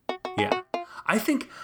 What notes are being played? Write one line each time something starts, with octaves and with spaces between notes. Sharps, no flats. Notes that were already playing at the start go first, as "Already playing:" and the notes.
F#4
F#4
G#4
F#4
F4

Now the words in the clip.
Yeah. I think,